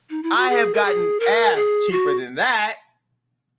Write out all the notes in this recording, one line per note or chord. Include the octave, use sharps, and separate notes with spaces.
D#4
E4
F#4
G#4
A#4
G#4
A#4
G#4
F#4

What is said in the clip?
I have gotten ass cheaper than that.